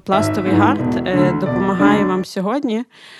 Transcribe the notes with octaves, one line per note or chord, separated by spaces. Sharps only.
G#1 E5
G#2 E3
E1
D2 D3
E1 D5
D2 D3 D5